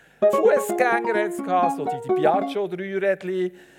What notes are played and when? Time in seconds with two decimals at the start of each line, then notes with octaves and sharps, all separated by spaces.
0.22 G#4 D#5
0.33 C#5
0.44 G#4 C5
0.57 C#5
0.69 F4 F5
0.80 F#5
0.92 F4 G#5
1.04 A#5
1.15 F4
1.38 C#4
1.62 C#4 G#5
1.85 A#4 F#5
2.09 F#4 F#5
2.25 G#5
2.34 C#4
2.41 F5